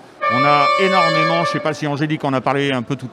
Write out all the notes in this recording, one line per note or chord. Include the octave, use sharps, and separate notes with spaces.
C#5 D5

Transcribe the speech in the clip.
On a énormément, je ne sais pas si Angélique en a parlé un peu tout